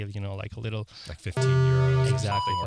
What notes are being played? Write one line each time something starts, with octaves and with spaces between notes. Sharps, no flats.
C3
B5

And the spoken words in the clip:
you know, like a little like 15 euros Exactly. or something